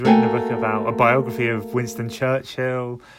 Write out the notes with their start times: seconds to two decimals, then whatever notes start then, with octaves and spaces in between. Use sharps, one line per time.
0.05 A3 A#3 F#4 G5 G#5